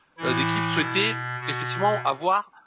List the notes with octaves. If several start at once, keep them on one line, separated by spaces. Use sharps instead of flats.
A2 E3 E4
B2
B2 F#4